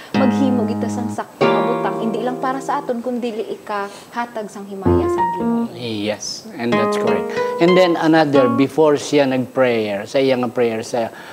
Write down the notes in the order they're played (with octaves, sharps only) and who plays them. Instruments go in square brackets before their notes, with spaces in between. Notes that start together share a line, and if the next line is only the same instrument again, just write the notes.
[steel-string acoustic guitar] G#2
[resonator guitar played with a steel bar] E3 A#3 F4 G4 C#5
[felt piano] F2
F4
A#5
A#3
[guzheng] G#3
A#3
B4
C6
C#4